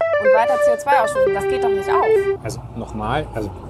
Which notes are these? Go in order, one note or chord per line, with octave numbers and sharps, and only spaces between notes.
E5
D5
C5
D5
C5
D5
C5
G4
A4
G4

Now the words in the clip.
und weiter CO2 ausstoßen, das geht doch nicht auf. Also nochmal, also